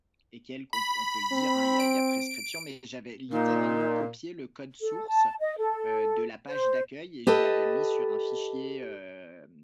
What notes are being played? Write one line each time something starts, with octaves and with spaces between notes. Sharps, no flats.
B5
C4
D7
A#2 D#4
A4
A5
D#5
A4
C5
G4 A4 B4 D#5 A5